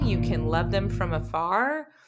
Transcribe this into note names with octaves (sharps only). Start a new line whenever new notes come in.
G#1 A#2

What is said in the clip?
You can love them from afar,